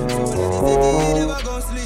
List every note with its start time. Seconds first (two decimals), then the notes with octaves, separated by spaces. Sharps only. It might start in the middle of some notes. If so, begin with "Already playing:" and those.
Already playing: B2
0.35 F#2
0.63 C#3
0.92 D#3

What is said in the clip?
So when I the city, never gon' sleep.